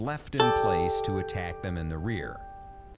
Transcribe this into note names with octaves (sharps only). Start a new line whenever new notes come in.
G4 A4 D5